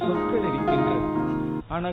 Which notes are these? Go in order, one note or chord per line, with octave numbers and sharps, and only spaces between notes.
A#2 F3 G#3 F4
D#4
D#4
D#3 G#3 G#4
F4
D#4
F4
C3 D#3 A#3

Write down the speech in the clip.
சொற்கள் இருக்கின்றது ஆனா